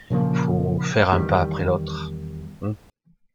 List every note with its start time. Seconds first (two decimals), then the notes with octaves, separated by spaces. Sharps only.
0.10 A#2 C#3 F3 A#3
1.12 E2 D#3 G3